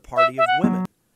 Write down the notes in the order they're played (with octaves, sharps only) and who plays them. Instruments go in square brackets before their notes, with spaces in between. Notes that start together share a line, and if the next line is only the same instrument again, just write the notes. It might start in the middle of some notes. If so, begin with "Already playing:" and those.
[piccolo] E5
E5
F#5
[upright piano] F#3